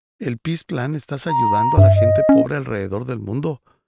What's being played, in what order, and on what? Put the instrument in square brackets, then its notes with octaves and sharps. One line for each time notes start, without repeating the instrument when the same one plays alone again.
[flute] A#5
[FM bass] G2 [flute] E5
[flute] D#5
[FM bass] C#4